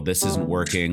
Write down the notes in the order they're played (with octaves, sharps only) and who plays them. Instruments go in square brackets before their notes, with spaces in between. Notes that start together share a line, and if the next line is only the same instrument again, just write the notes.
[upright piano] E2 D3 A3 [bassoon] G3
[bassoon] E3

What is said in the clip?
this isn't working.